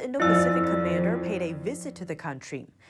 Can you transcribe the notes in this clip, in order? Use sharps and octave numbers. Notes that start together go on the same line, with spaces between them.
F2 E4 F4 D5 G#5 E6 A6